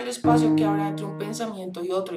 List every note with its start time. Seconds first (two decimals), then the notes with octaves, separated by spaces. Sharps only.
0.24 D#3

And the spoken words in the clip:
el espacio que habrá entre un pensamiento y otro.